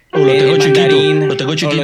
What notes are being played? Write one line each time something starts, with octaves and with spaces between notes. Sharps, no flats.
G4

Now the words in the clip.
O lo eh, tengo en chiquito. Lo tengo O chiquito.